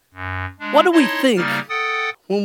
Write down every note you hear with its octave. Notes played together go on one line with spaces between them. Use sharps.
F#2
G#3 D4
D#4 E4 C#5 D#5 A5 C6
C#3 G3 A#3 D#4 F6 A6
A4 F#5 G5 D#6 A6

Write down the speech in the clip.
What do we think when